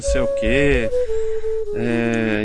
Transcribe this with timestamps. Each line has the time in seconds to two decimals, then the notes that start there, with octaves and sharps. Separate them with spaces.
0.03 C#5
0.73 B4
0.81 C#5
0.91 B4
1.07 A4
1.42 A4
1.65 G#4
1.88 E4
2.04 E4
2.11 D#4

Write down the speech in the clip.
sei o que, é,